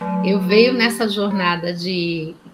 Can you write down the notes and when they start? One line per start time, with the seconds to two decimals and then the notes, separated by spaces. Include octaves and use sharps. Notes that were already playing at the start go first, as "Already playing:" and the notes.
0.01 F#3 A3
0.50 G4
1.31 G#3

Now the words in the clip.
Eu venho nessa jornada de